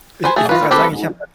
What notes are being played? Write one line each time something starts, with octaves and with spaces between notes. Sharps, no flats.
B4 C5 G#5
A3 G#4
F4 B4
C4 G4 A4 B4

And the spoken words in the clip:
Ich, ich wollte gerade sagen, ich habe